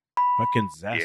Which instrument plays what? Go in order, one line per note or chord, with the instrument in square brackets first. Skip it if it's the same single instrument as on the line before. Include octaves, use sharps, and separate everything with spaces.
[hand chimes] B5